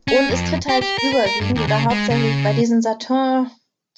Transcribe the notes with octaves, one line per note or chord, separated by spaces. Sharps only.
C#4
F2
G4
G4
A#4
B4
A#4
G2
D#2
C#3
G#3
C#3